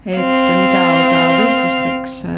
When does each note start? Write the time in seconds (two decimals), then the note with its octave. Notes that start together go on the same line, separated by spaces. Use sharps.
0.16 C4 F5